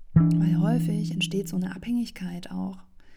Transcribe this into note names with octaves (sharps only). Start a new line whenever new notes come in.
E3 D4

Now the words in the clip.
Weil häufig entsteht so eine Abhängigkeit auch